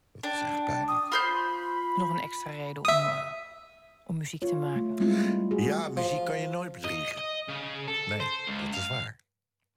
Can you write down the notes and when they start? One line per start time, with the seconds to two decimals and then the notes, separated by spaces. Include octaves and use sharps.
0.23 D4 G5
0.88 D#6
1.12 F4 C5 B5 G6
2.85 E5 D#6
4.42 F4 C#5
4.76 A3
5.00 G3 G#3 C4 E4 F4
5.51 F#4 G#4
5.97 F3
6.84 D#5
7.18 D#5
7.49 C#3
7.88 A4
8.20 C5
8.48 C#2
8.74 F5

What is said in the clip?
Dat is echt pijnlijk. Nog een extra reden om, eh, om muziek te maken. Ja, muziek kan je nooit bedriegen. Nee, dat is waar.